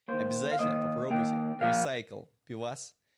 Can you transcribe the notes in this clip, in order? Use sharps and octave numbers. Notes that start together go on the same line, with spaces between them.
D#3 A#3 C5
F5
D#3 A#3 D#5
D#3 A#3 G5
A#2 F3 A#3 F5